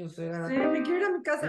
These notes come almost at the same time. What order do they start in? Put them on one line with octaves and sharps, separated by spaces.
C4 G4 D#4